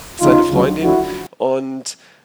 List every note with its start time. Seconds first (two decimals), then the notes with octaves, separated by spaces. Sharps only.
0.20 D2 C#3 F3 D#4 F4
0.51 D2 C#3 F#3
0.81 D2 D3 F3 E4 F#4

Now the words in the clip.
seine Freundin. Und